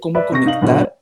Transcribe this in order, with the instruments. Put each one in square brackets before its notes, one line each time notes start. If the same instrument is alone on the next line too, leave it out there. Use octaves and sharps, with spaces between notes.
[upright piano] B4 D5 E5
C3 C#6 A#6
D#4 F5 F#7
F#1 A#2 D3 B3 C#4 F#4